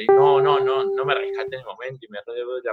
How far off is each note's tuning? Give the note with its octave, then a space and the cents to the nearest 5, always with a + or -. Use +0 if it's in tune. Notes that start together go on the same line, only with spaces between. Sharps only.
G4 +5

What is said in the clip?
Y no, no, no, no me rescaté en el momento y me re de la